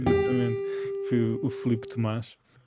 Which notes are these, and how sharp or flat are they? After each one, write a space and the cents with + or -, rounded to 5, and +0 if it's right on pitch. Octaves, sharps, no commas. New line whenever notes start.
G4 +10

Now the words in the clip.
Exatamente. Foi o, Filipe Tomás.